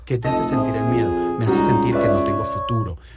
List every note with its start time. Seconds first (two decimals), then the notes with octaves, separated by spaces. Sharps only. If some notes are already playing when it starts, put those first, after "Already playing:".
0.24 F1 A4 D#5
0.52 C3 G#4
0.87 F2
1.47 C#2 G3 D#4 F#4
1.92 B4 C#5 D5 E5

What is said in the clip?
¿Qué te hace sentir el miedo? Me hace sentir que no tengo futuro,